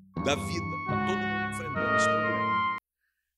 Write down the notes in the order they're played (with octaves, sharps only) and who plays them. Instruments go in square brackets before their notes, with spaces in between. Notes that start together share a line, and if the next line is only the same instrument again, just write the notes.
[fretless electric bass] E2 G2 [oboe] C#6
[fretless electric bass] C#2 G#2 [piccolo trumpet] F#4
[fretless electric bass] F#2 A2 [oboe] A#4 [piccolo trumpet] D#5
[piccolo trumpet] C6